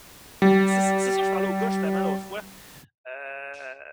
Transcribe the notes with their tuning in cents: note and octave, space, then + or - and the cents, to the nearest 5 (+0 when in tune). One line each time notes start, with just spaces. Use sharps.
G3 -25